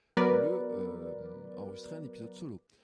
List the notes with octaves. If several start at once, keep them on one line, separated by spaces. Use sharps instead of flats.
F#3 B3 A#4 B4 D5